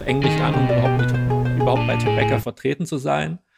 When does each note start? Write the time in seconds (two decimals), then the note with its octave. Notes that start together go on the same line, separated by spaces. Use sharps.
0.09 G#4
0.23 D#3 G#4
0.39 C5
0.54 B2 G4
0.69 D5
0.85 G4
0.99 B4
1.14 C5
1.30 G#4
1.45 C5
1.60 G#4
1.75 A#2 D4
1.90 D4
2.06 A2 G#4
2.21 G#4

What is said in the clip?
Englisch an, um überhaupt, in die Top, überhaupt bei Tabecca vertreten zu sein?